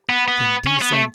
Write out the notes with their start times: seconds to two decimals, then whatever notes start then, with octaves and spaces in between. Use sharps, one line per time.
0.09 B3
0.28 B3
0.67 C#4
0.81 B3
0.92 A3